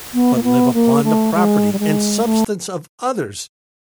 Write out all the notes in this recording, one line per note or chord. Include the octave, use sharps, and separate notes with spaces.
B3
A#3
B3
A#3
A3
G#3
G3
G#3
A3